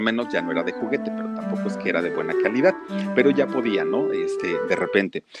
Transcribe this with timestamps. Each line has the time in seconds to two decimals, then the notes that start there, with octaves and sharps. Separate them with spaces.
0.21 D4
0.41 C4
0.60 B3
0.81 A3
1.40 G3
1.55 G3
1.69 B3
1.84 C4
2.00 A4
2.14 G4
2.30 F#4
2.44 D4
2.59 E4
2.88 G3
3.03 G3
3.19 G3
3.34 E4
3.48 E4
3.63 G4
4.37 A4
4.52 B4
4.67 B4